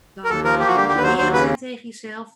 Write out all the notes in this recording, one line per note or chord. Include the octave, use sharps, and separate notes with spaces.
A#4
D#2 A4
F3 A#4
A#3 G4
F#4
D3 G4
D#2 G4
B4
F#3 C5
D#2 C5
C#3 B4